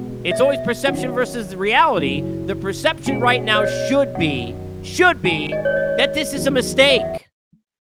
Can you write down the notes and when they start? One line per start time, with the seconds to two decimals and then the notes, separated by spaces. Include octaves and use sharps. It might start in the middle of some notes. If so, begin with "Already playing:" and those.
Already playing: B2 G#3 B3 F#4
0.31 E5
0.86 D#3 F#3 C#4 F#4 F#5
1.96 F#2 C#3 F#3 C#4 E4
3.06 B2 G#3 C#4 G#5
3.33 F#5
3.55 C#5
3.60 D#5
4.15 F#2 D#3 F#3 F#5
5.25 G#2 D#3 G#3 D#4 F#4 G#5
5.52 D#5
5.65 C#5
5.77 D#5
6.35 E2 D#3 F#3
6.90 E5
6.98 F#5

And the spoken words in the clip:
It's always perception versus reality. The perception right now should be should be that this is a mistake.